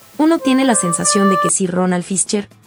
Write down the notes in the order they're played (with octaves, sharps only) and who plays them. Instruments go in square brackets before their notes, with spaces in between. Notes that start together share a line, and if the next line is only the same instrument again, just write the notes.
[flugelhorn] C5
D5
D5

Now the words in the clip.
uno tiene la sensación de que Sir Ronald Fisher,